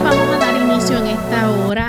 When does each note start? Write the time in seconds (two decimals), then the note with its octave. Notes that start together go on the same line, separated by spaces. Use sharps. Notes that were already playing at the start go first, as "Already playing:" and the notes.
Already playing: B2 F#3 A3
0.11 C#5
0.41 E5